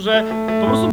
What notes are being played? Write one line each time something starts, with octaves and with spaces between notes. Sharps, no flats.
A3
A3
A3
A2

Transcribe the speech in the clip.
że po prostu